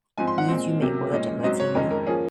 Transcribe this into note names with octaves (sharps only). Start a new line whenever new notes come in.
G#2 F3 C4 G#5
C6
F#5
A#2 G#3 C4
C3 F#3 A#3 C#4
A#2 G#3 C#4
G#2 F#3 C4 D#5
C#5
F2 D#3 G#3 C#4 A#4
A#4
F3 A#3 C#4 G#4